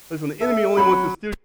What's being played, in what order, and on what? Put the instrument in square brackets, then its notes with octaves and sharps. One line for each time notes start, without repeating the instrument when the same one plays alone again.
[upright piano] A4 [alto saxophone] E5
[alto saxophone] F#3 [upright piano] B5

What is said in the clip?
listen, the enemy only wants to steal